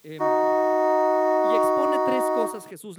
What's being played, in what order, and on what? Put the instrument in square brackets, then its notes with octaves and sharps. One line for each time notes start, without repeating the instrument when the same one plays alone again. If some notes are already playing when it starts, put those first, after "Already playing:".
[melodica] D#4 F#4